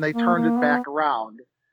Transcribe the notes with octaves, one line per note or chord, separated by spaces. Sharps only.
A#3
A#3
B3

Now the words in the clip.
They turned it back around,